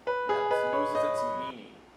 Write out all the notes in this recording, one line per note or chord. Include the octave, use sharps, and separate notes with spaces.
B4 B5
G#4 G#5
B4 D#5
C#5 B5
C#5 D#5
B5